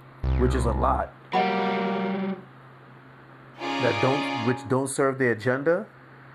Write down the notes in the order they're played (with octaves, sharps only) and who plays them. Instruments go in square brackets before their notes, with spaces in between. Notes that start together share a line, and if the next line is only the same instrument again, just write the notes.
[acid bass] C2
[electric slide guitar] F#3 G3 [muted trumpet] A#3 [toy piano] D#5 F#5 B5
[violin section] C#4 D#4 F4 G#4 D5